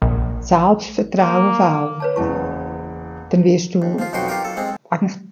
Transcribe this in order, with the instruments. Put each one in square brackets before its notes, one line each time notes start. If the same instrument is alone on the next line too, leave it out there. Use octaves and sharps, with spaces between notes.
[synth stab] A#1
[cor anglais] A#3
[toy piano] B4 C#5 A5
[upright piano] F#1 E2 E3 [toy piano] A5 C#6
[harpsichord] D#2
F3 F4
B1 F2 B2 F#4 G5 C6
F4 G4 A#4 G5
A4
G#3 C4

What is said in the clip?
Selbstvertrauen fehlt, dann wirst du eigentlich